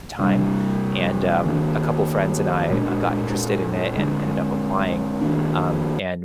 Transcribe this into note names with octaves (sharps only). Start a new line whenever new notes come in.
C3 G3 D4
D#3 A#3 D4
A#2 G#3 D4
D3 G#3 D4
D#3 A#3 D4